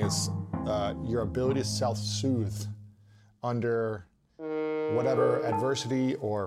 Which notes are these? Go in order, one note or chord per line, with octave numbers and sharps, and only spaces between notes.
G2 D#3 F3 G#3
D#2 E3 G#3 C4
G#2
D#3
A4 C#5
D#4 A5